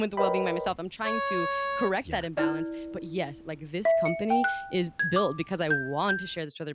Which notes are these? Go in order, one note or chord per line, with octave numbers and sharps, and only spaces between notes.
A#4 B4 C#5 D#5 G5 B5
C#5
E4 B4 D5
E5
C#7
G5
F#6
G#6
D6
G6
G6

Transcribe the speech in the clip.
with the well-being of myself. I'm trying to correct that imbalance. But yes, like this company is built because I want to share this with other